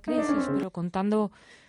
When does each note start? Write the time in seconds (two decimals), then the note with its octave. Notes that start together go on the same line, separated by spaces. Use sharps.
0.08 D#4
0.18 D4
0.29 C#4
0.38 C4
0.48 C#3